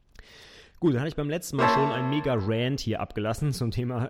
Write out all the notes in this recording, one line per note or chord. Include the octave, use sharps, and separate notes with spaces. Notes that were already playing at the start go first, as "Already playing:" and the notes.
A#3 E4 C5 C#5 E5 A5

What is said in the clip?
Gut, dann hatte ich beim letzten Mal schon ein mega Rant hier abgelassen zum Thema